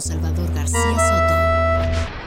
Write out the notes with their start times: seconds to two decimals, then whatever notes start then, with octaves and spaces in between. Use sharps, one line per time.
0.05 E2
0.74 A#3 A#5 B5
0.97 E5